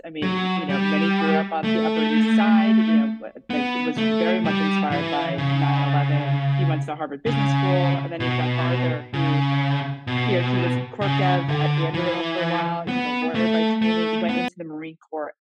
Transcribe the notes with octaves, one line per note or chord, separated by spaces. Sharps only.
F#3
G3
A3
B3
A3
G3
E3
C#3
C#3
B2
C#3
B2
C#3
D3
E3
B3
A3
A3
B3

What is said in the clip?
I mean, you know, Renny grew up on the Upper East Side, you know, like was very much inspired by 9 11. He went to Harvard Business School. And then you've got Arthur, who, you know, he was corp dev at Anduril for a while. He's a lawyer by training, went into the Marine Corps